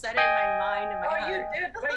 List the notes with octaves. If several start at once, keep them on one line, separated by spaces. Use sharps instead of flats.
D#5 G5 G#5